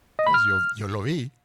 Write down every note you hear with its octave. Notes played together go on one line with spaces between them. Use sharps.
D#5
B5
F6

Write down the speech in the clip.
Pues yo, yo lo vi.